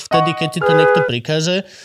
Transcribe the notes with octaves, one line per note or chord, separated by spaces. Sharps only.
D#5 F#5 C#6
G#4 B4 F6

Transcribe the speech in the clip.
vtedy, keď ti to niekto prikáže,